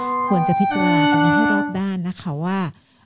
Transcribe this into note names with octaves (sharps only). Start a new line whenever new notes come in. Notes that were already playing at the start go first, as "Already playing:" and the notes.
Already playing: B3 C6
G5
D4 F#5
F#5